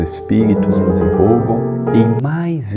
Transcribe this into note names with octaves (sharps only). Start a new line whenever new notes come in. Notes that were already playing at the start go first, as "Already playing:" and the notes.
Already playing: G4 A4
F#2 D#3 G3 G#4 A#4
A4 B4
A#4 C5
G#4 A#4
G#4 A#4
G4 A4
G4 A4
C3 F3 A#3
G#4 A#4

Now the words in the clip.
espíritos nos envolvam em mais